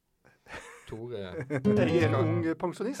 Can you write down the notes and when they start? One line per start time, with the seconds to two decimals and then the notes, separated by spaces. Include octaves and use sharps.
1.65 G#3
1.76 B2
1.88 E3
2.00 A2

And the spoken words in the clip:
Tore Jeg er en Skal- ung pensjonist.